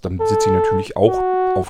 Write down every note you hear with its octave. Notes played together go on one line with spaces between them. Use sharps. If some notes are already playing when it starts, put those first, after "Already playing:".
A4
F#4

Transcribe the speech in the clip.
dann sitze ich natürlich auch auf